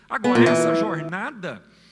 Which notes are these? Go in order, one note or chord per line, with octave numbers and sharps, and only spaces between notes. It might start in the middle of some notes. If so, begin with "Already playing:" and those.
B3
A#2
E3